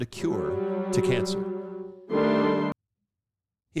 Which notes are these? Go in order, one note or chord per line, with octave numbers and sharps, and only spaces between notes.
F#3 G3
D#3 G3 A3 D4 A4 C6